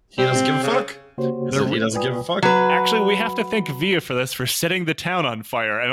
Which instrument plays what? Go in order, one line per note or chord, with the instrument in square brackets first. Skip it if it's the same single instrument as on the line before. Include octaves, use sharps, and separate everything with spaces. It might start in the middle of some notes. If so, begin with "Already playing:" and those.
[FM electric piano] G3 [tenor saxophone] C4
[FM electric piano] C3
[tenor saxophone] C#3
[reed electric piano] C#3 A#3 F#4 G4 C5 C#5
A3 C#4 C5
F4 B4 D5 G5 G#5 D#6
[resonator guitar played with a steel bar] F#3 B4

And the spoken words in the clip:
He doesn't give a fuck. Is he doesn't give a fuck? Actually, we have to thank Villa for this for setting the town on fire and